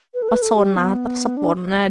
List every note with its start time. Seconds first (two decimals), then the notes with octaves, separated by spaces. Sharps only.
0.14 B4
0.22 A4
0.29 B4
0.42 A4
0.55 G4
0.76 B3
1.37 D4